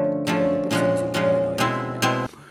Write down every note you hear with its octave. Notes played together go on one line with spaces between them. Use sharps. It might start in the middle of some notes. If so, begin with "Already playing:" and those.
Already playing: D3 F3 A3 C#4
D3 F3 A3 C#4
A#2 F3 G#3 C#4 F#4
A#2 F3 G#3 C#4 F#4
B2 G#3 C4 E4
B2 G#3 C4 E4